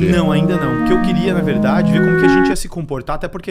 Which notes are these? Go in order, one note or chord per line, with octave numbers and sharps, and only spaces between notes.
F#3
D#3
D#4
A#3
F#3
D#3
G#3
E3
F#4
C#4